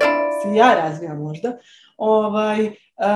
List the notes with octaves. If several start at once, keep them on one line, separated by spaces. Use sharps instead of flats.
D4 E4 F4 D5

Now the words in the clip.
se ja razvijam možda. Ovaj, uh,